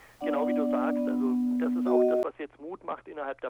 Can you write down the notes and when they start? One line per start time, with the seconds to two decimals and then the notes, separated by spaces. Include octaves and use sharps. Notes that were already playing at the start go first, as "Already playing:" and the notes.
0.21 B3 D4 D5 F#5
0.96 B3
1.86 F#4 D#5 F#5